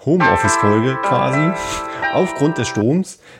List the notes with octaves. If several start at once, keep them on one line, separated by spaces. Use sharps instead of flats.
G4 A4 C5
E4
G3
E5
G5 A#5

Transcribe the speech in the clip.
Homeoffice-Folge quasi. Aufgrund des Stroms.